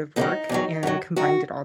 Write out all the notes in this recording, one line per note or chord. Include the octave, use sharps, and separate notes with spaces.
E2 C3 D#3 F#3 D#4
E2 C3 D#3 F#3
F#2 D#3 F#3
F#2 D#3 F#3 F#4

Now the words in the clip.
of work and combined it all